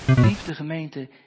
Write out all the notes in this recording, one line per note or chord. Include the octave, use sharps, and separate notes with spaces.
C3
B2
A2